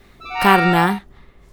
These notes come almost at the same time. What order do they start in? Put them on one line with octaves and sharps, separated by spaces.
E6 D6 F#5 A#5 F6